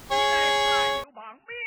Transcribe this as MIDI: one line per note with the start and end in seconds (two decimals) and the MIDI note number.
0.11 1.00 68
0.11 1.00 73